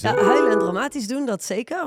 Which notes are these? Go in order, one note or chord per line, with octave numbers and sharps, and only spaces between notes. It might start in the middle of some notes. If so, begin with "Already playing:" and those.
E4 G4 G#4 B4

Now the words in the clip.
Ja, huilen en dramatisch doen, dat zeker.